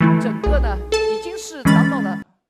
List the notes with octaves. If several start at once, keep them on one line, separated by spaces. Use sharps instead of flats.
E3 A3 E4
B1 G#4
A4 A5
E3 G#3 C#4 B5 A6